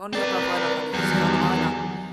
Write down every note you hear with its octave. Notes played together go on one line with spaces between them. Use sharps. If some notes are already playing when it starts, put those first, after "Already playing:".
C4 A#4 B4 D5
E2 D#3 F#3 G3